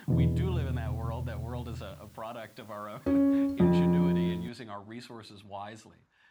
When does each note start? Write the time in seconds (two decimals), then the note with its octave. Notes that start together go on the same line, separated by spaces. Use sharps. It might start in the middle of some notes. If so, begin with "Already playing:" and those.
0.08 E2 B2 D3
3.06 C#4
3.60 F2